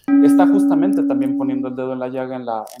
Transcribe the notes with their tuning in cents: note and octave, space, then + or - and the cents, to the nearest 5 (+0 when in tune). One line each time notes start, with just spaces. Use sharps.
C#4 +25